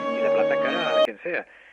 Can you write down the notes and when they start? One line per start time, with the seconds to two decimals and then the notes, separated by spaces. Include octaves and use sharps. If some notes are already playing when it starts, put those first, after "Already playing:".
Already playing: D#3 A#3 C#4 C#5
0.62 D#3 C#4 D#5